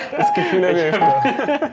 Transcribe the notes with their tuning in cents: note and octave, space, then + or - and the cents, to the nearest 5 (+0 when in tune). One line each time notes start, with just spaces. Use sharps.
G#5 -10
G#5 +0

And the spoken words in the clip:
das Gefühl erlebt.